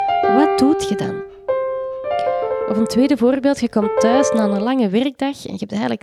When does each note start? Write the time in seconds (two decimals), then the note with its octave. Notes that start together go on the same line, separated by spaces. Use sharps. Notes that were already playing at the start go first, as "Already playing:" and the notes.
Already playing: G5
0.08 F5
0.23 G4
1.48 C5
2.04 D5
2.11 F5
2.26 C5
2.42 A4
2.50 C5
2.61 A4
3.82 A4
3.97 C5
4.12 D5